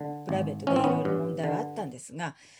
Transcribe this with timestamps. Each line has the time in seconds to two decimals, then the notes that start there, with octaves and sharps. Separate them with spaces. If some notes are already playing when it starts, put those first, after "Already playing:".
Already playing: D3
0.29 G#1
0.67 A1 C#4
0.76 C4
0.84 B3 C#4
1.05 G2
1.44 D3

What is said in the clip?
プライベートでいろいろ問題はあったんですが